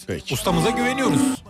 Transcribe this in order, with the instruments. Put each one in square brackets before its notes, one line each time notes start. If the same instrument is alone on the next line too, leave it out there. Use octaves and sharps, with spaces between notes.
[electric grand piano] B3 G4 [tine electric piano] G5 C#6
[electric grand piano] E3
D6 D#6 B6
[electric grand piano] B2 F#3 A#3 [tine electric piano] C4 D4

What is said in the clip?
Peki. Ustamıza güveniyoruz.